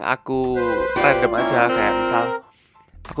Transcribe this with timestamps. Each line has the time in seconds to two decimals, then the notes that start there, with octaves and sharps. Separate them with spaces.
0.56 B4 C5
0.96 F4 G4 D5 F5
1.37 A#3 C4 C#4 E4
1.69 C4 A#4